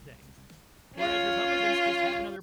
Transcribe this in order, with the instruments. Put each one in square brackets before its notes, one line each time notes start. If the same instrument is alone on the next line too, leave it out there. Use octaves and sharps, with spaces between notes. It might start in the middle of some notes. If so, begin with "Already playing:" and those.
[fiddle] C#4 F4